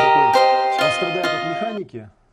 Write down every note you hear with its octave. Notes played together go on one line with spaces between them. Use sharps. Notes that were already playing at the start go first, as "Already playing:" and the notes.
Already playing: G4 A#4 D#5 A#5
G4 C5 D#5
F4 D#5
F4 D#5